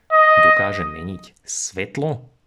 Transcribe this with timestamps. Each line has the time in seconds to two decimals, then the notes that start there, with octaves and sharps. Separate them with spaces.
0.12 D#5